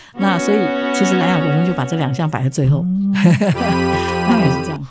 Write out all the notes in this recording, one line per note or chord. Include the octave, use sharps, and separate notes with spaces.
B3 C#4 F#4
F2 G4 B5 D#7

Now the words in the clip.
那所以其实蓝雅国中就把这两项摆在最后，嗯、大概是这样。